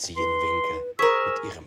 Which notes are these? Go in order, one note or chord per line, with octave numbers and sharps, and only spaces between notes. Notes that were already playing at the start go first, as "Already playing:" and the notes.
B4 C6
G#4 A#4 C5 C#6 E6 B6